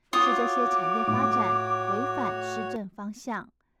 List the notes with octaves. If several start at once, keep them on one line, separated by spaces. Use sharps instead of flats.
F4 F#4 C#5 D6 D#6
A2